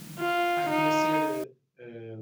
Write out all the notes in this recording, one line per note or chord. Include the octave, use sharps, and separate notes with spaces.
F4
D#4